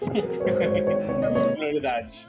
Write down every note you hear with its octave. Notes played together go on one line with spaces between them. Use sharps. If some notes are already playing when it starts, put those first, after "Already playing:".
C4 G#4
G#4
F#3 A#4
C#5
G#2 C5
C5
G#2 C#5
D#3 C#5
C3 C#5
D#5
A#3
C#5